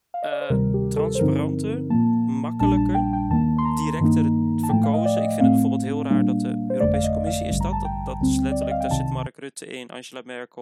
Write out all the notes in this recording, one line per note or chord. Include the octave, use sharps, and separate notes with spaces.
F5
D#5
D5
C5
D2 C3 D#3 G3 A#4
G4
A4
C5
G2 D3 F3 C4 D#4 A#4
A#2 F3 A#3 A5
A#1 A#2 G3 D4 A5
A5
G5
G5
D#2 D#3 A#3 A5
C6
A#5
G2 D#3 A#3 D#4
A5
A2 F3 A3 G5
F5
D#5
D5
D#5
A2 A3 C4 F5
A#2 G3 A#3 D4
C5
G1 F2 D3 A3 D5
F5
D#5
F5
A1 G2 D3 G3
A#5
A5
G5
D2 D3 G3 C4
D5
D#5
F5
G5
C2 C3 D#3 A5